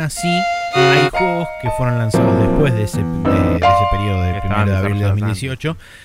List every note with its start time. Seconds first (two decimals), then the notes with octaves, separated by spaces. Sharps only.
0.20 F5
0.73 C#3 F#4 F5 D#6
1.13 D#5 F5 A#5 C#7
1.66 D#5 A5
2.14 A#2 F3 F#3 A#3 C4 E4
2.60 F3
2.93 E2
3.25 A1 B3 C4 D4 D#4 E6
3.62 D5 F5 C6